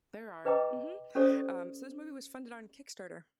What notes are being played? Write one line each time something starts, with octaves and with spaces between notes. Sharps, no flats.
G#4 B4 D#5 G5 A#5 D6
C#4 G4 A4 C5 D5 D#6